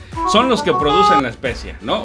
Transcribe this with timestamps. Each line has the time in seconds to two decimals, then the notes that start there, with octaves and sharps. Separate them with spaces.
0.16 E4
0.24 F#4
0.40 E4
0.56 D4
0.72 F#4
0.88 G#4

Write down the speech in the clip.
son los que producen la especia, ¿no?